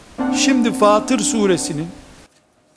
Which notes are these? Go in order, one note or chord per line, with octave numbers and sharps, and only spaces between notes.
A#3 C4 D4 F#5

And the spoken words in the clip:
şimdi Fatır suresinin